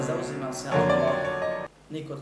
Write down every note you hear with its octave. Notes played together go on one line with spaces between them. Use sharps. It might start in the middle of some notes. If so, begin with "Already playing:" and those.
Already playing: B1 B2 F#3 A3 C4 C#5
F2 D3 F#3 A#3 C#5
D5
C#5
C#5
D#5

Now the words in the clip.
zauzima se Allah nikod